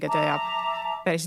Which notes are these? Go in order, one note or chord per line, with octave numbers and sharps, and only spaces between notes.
E5 A5 A#5 D6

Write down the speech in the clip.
ka teab. päris